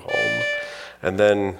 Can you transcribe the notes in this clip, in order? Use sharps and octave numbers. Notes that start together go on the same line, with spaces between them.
D5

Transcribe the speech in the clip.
home. And then